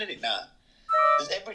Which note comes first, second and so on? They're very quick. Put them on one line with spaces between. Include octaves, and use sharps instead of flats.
E6 D#5 D6 D5